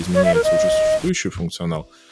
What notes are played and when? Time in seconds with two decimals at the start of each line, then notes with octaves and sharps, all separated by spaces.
0.15 C#5
0.25 E5
0.34 A#4
0.44 D#5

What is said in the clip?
изменяется уже существующий функционал,